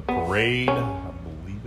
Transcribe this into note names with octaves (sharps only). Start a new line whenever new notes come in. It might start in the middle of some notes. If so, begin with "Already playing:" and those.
B3
C#4